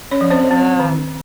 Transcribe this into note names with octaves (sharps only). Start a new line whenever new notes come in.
C#4 C#5
F3
C4 C5
C4
D#3